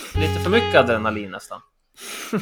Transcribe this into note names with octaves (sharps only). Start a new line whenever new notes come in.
F#2 G#4
G#4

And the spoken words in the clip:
Lite för mycket adrenalin nästan.